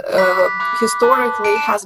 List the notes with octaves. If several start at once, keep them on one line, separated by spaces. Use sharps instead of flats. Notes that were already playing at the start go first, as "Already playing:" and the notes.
B5 D6 F#6 B6
B6
B5 D6 F#6
A5 D6 F#6
A5 F#6 D7
E7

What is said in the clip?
uh, historically has